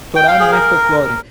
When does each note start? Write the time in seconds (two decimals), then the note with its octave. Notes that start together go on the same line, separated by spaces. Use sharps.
0.16 G5
0.28 F5
0.40 G#4
0.52 A#4